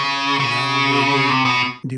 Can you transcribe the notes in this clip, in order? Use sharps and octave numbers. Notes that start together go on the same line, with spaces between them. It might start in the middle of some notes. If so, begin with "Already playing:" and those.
Already playing: C#3
C#3
C3
B2